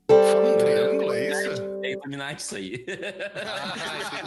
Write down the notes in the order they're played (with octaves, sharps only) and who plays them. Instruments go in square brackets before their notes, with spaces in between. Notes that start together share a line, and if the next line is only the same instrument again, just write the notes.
[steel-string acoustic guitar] G3 C4 A4